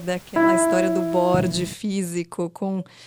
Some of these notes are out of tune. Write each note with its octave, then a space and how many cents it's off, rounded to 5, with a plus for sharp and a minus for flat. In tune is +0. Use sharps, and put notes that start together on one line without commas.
E4 +5